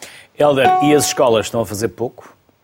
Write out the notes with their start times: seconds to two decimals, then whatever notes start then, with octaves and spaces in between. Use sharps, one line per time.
0.65 F#4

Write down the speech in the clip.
Helder, e as escolas estão a fazer pouco?